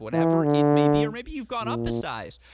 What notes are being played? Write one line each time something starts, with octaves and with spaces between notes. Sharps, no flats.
E3
D3
A#2